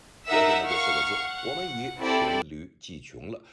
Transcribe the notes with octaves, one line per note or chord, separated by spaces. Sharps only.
D#4 A#4 E5 F#5 E6 B6
F5 F#5 C#6 F6
F#5
C4 E4 G4 A4 D5